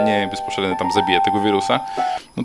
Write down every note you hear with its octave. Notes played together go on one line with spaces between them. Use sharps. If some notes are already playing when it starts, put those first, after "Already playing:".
Already playing: G4 B4 D#5 G5 A5
A5
A#5
G5 A5
E5 F#5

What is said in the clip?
nie bezpośrednio tam zabije tego wirusa. No